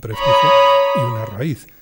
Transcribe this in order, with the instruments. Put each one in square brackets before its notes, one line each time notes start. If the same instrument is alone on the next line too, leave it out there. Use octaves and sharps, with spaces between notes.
[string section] C#5 A#5 B5 D#6